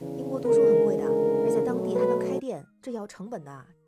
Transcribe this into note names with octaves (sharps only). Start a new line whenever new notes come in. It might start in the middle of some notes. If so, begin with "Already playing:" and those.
Already playing: E2 C#3 E3
D2 C#3 E3 G#3 A#4
A#4
B2 F#3 A3
B4